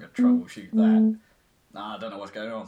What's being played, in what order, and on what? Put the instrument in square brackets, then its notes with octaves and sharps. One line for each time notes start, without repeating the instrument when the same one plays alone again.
[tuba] B3
A3